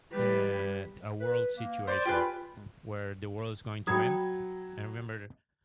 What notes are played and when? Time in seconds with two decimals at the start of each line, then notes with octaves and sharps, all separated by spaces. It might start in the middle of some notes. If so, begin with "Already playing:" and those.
0.11 G3 B4
1.21 B4
1.57 A#3
1.87 C5 D5
2.05 F4 G4 G#4 B4
3.87 F#3 G5 B5 D#6 G#6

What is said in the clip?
uh, a world situation Mm. where the world is going to end. And remember,